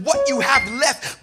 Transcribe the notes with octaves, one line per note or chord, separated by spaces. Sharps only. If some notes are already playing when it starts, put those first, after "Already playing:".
C#5
C7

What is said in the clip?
what you have left,